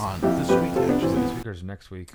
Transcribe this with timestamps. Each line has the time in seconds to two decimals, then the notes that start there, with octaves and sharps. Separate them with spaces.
0.22 F2 E4 G4
0.49 F2 G4 B4
0.75 C3 F4 A4
0.89 B3 D4
1.02 E3 C4
1.16 B3